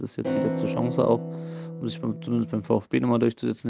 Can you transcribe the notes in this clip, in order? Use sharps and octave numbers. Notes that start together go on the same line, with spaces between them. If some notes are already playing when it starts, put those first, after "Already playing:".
E3 C4 D4 D#4 F#4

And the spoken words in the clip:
ist jetzt die letzte Chance auch, um sich beim, zumindest beim VfB nochmal durchzusetzen.